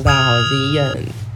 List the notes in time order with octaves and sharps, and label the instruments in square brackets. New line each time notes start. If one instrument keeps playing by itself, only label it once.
[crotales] D#6 F6 G#6 F7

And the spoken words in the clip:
大家好，我是伊恩。